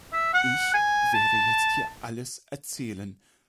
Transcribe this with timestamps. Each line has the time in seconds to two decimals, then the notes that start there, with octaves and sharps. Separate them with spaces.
0.13 E5
0.34 F#5
0.74 G#5
1.14 A5